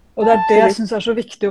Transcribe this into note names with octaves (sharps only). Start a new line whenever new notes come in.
A5